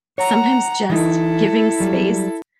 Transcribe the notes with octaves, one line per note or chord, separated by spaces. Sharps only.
C#5 F#5 A#5
E3 D#4 E4 A4
F#3 G3